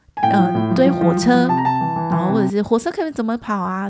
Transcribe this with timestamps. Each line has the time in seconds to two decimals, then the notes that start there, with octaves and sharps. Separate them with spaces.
0.17 G#5
0.23 A2 G5
0.39 F3
0.55 A2
0.70 F3
0.86 F3
1.01 F3
1.17 F3
1.33 F3
1.49 C3 A5
1.57 A#5
1.64 C3 A5
1.81 E3
1.96 E3
2.12 E3
2.28 C3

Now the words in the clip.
呃，堆火车，然后或者是火车可以怎么跑啊？